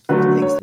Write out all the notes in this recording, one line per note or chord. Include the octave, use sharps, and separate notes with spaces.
D3 F#3 A3 B4
C#5